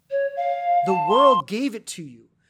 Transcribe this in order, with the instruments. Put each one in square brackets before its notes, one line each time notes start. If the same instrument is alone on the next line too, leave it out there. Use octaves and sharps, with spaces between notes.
[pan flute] C#5
F5
A5
C6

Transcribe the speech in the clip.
The world gave it to you.